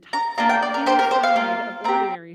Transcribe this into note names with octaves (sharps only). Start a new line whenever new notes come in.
A#5
A#3 D4 F4 A#5
G5
D5
A#4
A#3 G4 C5
A#4
C5
F5
A#3 F4
C4 G4 A#5